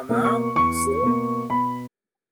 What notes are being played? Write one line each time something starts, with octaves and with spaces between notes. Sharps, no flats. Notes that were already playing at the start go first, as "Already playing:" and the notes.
B2 A#3
C#6
E2 C#6
B2 A#3
B2 B5